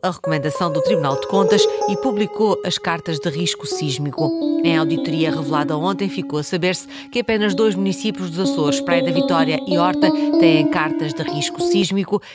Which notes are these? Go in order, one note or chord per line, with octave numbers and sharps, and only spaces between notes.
C#5
C5
C5
B4
G#4
A4
A4
G#4
G#4
F#4
E4
D4
C#4
C4
C#4
C#4
C#4
C#4
C4
C#4
C4
D4
D#4
E4
F4
F4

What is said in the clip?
a recomendação do Tribunal de Contas e publicou as cartas de risco sísmico. Em auditoria revelada ontem, ficou a saber-se que apenas dois municípios dos Açores, Praia da Vitória e Horta, têm cartas de risco sísmico